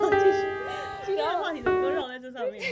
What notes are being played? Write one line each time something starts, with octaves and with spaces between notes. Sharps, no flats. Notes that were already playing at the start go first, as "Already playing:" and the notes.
Already playing: G#4
G4
F#4